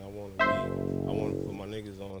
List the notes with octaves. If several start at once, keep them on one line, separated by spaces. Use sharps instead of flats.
F#1 C5 E5